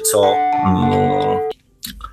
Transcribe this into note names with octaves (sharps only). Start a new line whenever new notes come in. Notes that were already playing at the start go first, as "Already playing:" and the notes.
Already playing: A4
D4 F#5
D4 A5
A4 F#5
A4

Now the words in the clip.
co, mm,